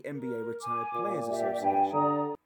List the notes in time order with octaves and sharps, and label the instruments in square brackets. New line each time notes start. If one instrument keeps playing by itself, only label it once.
[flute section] A#4
G#5 D6
[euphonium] A#2
[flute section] G4 D5 E5
[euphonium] G2 [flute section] G5 G#5
[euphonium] D3 [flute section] D5 A#5 D#6